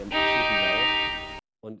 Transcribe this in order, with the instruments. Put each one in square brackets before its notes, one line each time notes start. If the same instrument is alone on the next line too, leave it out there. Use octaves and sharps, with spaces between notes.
[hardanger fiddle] D#4 G4